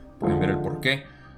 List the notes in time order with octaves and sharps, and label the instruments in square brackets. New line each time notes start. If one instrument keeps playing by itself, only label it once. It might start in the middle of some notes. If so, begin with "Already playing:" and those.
[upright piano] D3 F3 G#3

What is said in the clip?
Pueden ver el por qué.